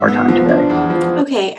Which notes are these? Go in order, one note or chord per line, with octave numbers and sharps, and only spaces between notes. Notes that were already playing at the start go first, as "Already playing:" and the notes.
Already playing: G#2 E5
B3
F3
D4
E2
F3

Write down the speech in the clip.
our time today. Okay,